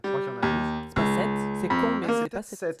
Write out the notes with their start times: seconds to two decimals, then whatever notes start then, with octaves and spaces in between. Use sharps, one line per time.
0.04 G3
0.43 D#2
0.96 C#2
1.70 F2
2.08 A#3